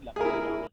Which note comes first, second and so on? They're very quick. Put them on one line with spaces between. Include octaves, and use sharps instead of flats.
G#4 A#4 E4